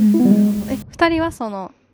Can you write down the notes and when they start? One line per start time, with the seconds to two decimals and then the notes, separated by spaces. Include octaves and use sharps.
0.14 E4
0.20 B3
0.25 G3
0.31 G#3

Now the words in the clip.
うんなるほど。え、二人はその、